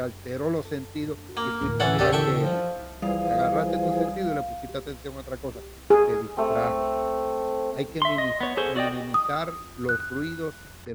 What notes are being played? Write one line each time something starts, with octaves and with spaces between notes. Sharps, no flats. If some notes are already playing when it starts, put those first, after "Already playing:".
A#3 A#4
A1 D2
E3 C#4 A4 F#5
D#2 D#3 D4 G4 A4
E3 A4 E5 G5 C#6
F3
E3 F3 G3 G#4 F5
G#4
A3 C4
E5 C6
D#5
B3 C#5
G#4 A4 C5 C#5
F#4 D5 D#5 G5
D#6
F#6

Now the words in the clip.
alteró los sentidos y fuiste a mirar qué era. Agarraste tu sentido y le pusiste atención a otra cosa. Te distrajo. Hay que minimizar los ruidos de